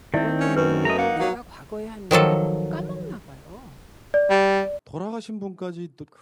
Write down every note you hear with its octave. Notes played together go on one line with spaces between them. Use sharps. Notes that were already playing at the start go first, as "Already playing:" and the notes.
D#3 C4 E4 D5 E5
C#4
F#2 B4
A3 D#5 A#5
A#3 D#4 F#5
F#3 A#3
D#3 F3 F#3 A4
D5
G3